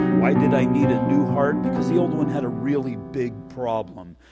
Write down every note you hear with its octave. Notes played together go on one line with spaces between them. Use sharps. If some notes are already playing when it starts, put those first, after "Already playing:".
Already playing: C3 F#3 D#4
F#3
B2
B2
B2 C4
F#3
B2
F#3
C4
C3 B3
E3
E3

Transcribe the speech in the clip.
Why did I need a new heart? Because the old one had a really big problem.